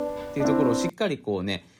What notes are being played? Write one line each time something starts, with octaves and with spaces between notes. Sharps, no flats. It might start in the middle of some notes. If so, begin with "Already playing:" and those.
Already playing: B3 D4
D4
C4 E4